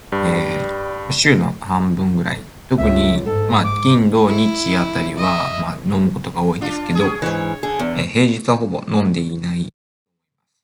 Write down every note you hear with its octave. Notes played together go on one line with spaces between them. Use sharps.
G2 G3
C#2 E5
G#2 A4
D6
E4
D#5 E5
D4 F4
C#4 G#4
G#2 E3 C#5
D3 G#4
E2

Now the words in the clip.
えー週の半分ぐらい。特に、まあ、金土日あたりは、まあ、飲むことが多いですけど、えー平日はほぼ飲んでいない。